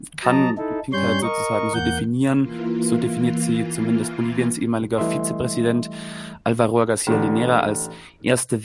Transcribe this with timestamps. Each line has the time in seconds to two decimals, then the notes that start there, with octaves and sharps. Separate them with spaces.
0.24 F#3 D#5 A5 A#5
0.58 D#4 E4 A4
0.93 G2 G3 C#4 C#5 C6 G6
1.23 A#4 D#5 C#6
1.74 E2 A#3 F#5 G6
2.42 E3 A#3 F4
4.98 E3 G3 A3 D#5 E5 C6
7.07 A1 D3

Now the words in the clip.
kann die Pinktheit sozusagen so definieren, so definiert sie zumindest Boliviens ehemaliger Vizepräsident Alvaro García Linera als erste